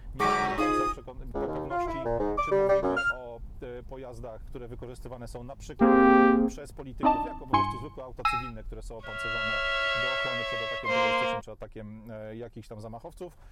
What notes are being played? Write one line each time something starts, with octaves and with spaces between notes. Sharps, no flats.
G2 F#3 G#4 C#6 D6 B6
D#4 F4 G#4 C5 D#6
C#2
D#2
F4
E4
A#2
G#2
D6
G3
G3
F#2
F6
A#3 C4 G4 G#4
C4 D4 D#4 D5 D#5 A5
G2 E4 G#5 C6 C#7
G#5 E6 A#6 C7 D#7
C#5 E5 F6
A#3 C5 C6